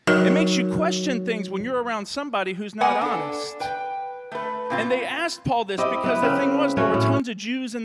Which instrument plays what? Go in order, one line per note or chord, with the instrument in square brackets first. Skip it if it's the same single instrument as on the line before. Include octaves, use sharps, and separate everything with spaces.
[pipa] D#3 [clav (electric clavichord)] F#3
[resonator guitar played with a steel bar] A#3 B3 B4 F#5 G#5
D4 A4
B4 G5
A3 B4
A#2 C4 F4
[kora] C4 E4 G4 D#5
B3 E4 B4
C#3 C4 A#4 B4
A3 C#4 F#4 C#5
A2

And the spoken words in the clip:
It makes you question things when you're around somebody who's not honest. And they asked Paul this because the thing was, there were tons of Jews in